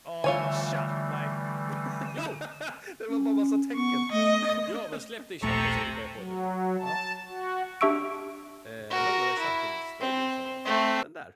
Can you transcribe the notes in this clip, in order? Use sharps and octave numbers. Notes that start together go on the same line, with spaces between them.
D3 E3 G3 A3 F4 C#5 E5 G#5
C#4
B3 C#6
A3 D#5
D#1 A#1 C3 A3 A4 A#5 C#6
F#3
A5
F#4
D4 G4 E5 C#6 E6 D7
F#4 A#4
E4
C4
A3 C4